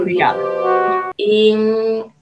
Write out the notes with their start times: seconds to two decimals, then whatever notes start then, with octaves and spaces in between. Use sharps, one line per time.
0.16 B2 F3 G4
0.63 F#4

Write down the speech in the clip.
Obrigada. E